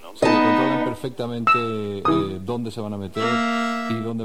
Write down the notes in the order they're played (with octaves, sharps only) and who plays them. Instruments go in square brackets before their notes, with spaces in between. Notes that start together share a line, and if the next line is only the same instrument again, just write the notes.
[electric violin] B3 D#4 [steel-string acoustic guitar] D#5 A5
[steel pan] E6
[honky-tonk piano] E3 D#6
[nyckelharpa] A#3 E5